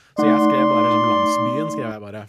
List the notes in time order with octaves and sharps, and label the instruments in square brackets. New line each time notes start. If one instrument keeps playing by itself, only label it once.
[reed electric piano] A3 D#4 F#5 [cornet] D5 [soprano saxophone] C6